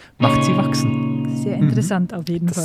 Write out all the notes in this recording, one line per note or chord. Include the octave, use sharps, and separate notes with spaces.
A#2 C#3 D#4 C#5